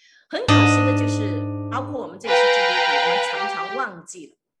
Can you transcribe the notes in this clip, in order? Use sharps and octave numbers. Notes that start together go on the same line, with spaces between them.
G#2 D4 D#5
B4 F5 G5 G#5 A#5
G4